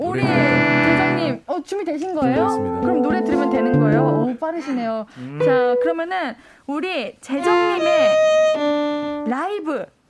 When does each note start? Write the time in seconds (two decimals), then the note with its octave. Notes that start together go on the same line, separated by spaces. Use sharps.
0.23 C3 E3 G#3 B3 D4
2.22 C4
2.36 A4
2.83 B3
3.10 A3
3.32 F4
3.55 C5
3.74 D3
3.92 E4
5.40 B4
7.39 F4
7.80 D#5
8.58 D4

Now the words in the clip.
우리 재정님, 네. 어 준비 되신 거예요? 준비됐습니다. 그럼 노래 들으면 되는 거예요? 어 네. 빠르시네요. 음. 자, 그러면은 우리 재정님의 라이브